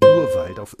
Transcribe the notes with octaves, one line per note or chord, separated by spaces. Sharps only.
C5